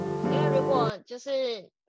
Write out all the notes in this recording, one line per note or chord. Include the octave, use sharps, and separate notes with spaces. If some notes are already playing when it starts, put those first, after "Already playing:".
Already playing: G2 D3 F3
G2 D3 F3
D3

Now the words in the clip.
因为如果就是